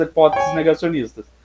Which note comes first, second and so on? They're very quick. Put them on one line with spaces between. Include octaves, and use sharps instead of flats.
G5 C#5 G#5